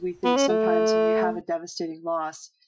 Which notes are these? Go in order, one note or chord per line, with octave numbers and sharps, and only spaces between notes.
B3
C#4
A3